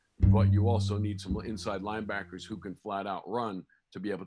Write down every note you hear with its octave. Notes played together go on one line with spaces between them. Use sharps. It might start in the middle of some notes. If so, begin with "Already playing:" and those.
G2
F2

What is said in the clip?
but you also need some inside linebackers who can flat out run to be able